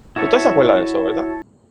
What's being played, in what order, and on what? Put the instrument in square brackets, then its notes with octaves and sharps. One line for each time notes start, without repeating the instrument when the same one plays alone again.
[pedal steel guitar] E4 F#4 A4 C#5 E5